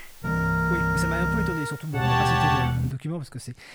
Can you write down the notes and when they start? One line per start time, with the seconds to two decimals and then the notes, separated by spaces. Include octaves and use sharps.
0.24 C2 C3 E3 A#4
1.94 D#1 B2 G4 C#5 F#5 A5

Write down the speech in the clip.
Oui, mais ça m'a un peu étonné. Surtout, bon, on va pas citer le, le document parce que c'est,